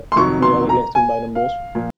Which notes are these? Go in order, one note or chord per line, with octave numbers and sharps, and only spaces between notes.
C6
F2 C3 D#3 F#3 C#6
C6
A#5
G#5
F5
A#2 F3